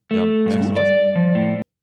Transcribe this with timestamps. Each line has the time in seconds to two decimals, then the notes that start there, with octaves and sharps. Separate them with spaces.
0.11 A3
0.46 G2
0.76 D5
1.15 F3
1.35 A2